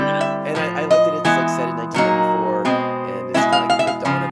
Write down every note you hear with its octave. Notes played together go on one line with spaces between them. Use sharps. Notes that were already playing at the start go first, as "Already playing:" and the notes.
Already playing: D3 G3 C4 E4
E5
A2 F3
D#5
E3 G#3 B3 E4
A#2 F#3 A#3 D#4
B2 G#3 C4
B2 G#3 C#4 E4 E5
F5
F5
E5
F5
C#3 F3